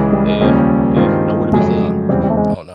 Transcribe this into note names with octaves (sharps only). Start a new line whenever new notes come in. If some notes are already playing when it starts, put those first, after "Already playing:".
Already playing: C#2 C#3 E3 G#3
G3
G#3
D#2 C#3 F3 G#3 A#3 C#4
G3
G2 D#3 G#3 C4 F4
F2 C#3 F#3 G#3 A3
E2 C#3 E3 G3 G#3 C4
G3
A3
G#3